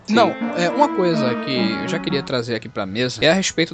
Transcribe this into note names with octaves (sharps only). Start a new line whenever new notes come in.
A3 C4
A#3 D4
A#3 E4
A3 D#4
A#3
A3
G3 C#4
F#3
F#3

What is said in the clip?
Sim. Não, é uma coisa que eu já queria trazer aqui pra mesa é a respeito